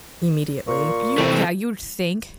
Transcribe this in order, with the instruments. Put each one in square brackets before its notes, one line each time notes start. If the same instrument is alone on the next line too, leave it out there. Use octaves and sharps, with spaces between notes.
[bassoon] A#2 [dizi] C#6
[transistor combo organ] C3 E3 [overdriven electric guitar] A3 C4